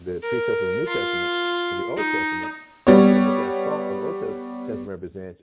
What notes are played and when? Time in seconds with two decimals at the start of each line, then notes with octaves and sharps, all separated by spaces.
0.22 A#4
0.88 F4
1.97 D#4
2.87 G3 B3 C#5